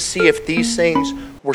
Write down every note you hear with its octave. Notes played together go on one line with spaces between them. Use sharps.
A4 F6
A#3
C#4 B5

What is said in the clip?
see if these things were